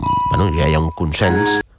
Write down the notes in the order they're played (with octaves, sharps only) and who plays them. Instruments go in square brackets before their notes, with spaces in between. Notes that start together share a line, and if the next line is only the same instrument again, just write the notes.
[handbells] B5
[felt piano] G#2 F#5 A#5 [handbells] G#6